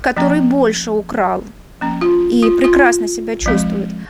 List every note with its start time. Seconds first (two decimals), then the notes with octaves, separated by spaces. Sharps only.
0.17 F3 A#3 C#4
1.81 F3 A#3 C#4
2.01 F4
2.43 F4
2.64 F4
3.46 F3 G#3 C4